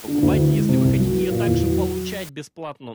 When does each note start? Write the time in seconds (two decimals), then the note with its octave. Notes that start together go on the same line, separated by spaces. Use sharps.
0.08 D3
0.23 D2
0.38 E3
0.54 G#3
0.69 C3
0.84 C2
1.00 F#3
1.15 B3
1.31 A#2
1.47 E2
1.62 F#3